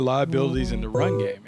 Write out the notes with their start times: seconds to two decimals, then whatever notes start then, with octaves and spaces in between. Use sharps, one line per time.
0.22 E3
0.56 G#1 F#3
0.67 F#1
0.95 A2 G4 B4